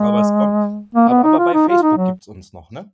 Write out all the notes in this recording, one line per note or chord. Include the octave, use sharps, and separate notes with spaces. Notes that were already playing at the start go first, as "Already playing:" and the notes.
Already playing: G#3
A#3
B3
D#4
F4
D#4
F4
D#4
F#3